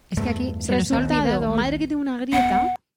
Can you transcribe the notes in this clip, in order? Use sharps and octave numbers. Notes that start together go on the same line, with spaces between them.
E2 G2 A3
A#1 D#2
D#1 F2 B3 F#5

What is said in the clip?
Es que aquí se nos ha olvidado... madre que tiene una grieta,